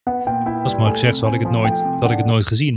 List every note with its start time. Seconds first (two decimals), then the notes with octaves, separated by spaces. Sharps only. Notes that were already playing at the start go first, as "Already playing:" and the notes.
0.07 B3 F#5
0.27 A#2 G5
0.46 E4 G5
0.66 G3
0.86 A3 G#5
1.06 C3
1.26 C4 G#5
1.45 F3 G#5
1.65 A3 G5
1.85 C3
2.04 D4 F#5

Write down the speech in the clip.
Dat is mooi gezegd, zo had ik het nooit, had ik het nooit gezien.